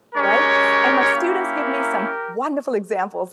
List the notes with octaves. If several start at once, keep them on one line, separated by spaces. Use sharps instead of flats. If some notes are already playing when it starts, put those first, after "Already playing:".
G#3 C#4 G4 A#4 C#5
A#3 C#4 E4 G4
G4 A#4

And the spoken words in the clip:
right? And my students give me some wonderful examples.